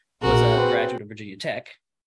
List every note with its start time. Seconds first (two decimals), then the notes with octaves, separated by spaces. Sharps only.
0.22 A#1 F#4 G#4 A#4
0.58 C4 B4